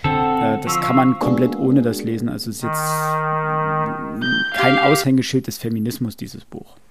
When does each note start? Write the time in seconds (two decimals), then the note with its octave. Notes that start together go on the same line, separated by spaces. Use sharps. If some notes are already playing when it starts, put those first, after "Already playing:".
0.04 D3 C4 A4 F#5
0.67 F3 F5 C#6 E6
1.21 G#3 A#3 B3 D4 F#4 G#4
2.61 D#3
4.22 G6
4.54 G4 F5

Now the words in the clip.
äh, das kann man komplett ohne das lesen. Also es ist jetzt kein Aushängeschild des Feminismus, dieses Buch.